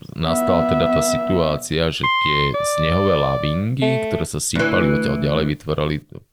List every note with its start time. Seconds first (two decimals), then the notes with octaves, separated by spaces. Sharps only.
0.22 B3 E5
2.04 C6
2.54 D5
3.82 A3
4.55 D2 E3